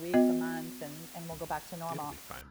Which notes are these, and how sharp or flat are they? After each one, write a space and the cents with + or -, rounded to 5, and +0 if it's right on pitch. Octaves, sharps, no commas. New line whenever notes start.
B3 +30 F#4 -30 D#5 +15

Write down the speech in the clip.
weeks, a month, and and we'll go mm-hmm. back to normal. It'll be fine